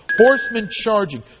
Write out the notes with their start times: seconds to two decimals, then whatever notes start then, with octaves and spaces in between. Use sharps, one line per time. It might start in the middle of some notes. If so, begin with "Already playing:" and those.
0.09 G#6
0.18 G6
0.27 G#6